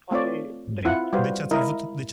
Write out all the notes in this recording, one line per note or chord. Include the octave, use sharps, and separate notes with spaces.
A3 C4 F4 C#5 D5
C4 E4 F4 F#5
G3 F#4 B4 C5 F5
G#3 E4 A#4 D#5 F5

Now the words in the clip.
poate drept. Deci ați, avut, deci